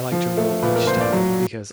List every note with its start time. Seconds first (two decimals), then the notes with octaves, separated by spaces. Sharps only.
0.12 F3
0.37 A3
0.62 A#2 B4
0.75 A#4
0.87 A#2 C5
1.01 D5
1.13 F#3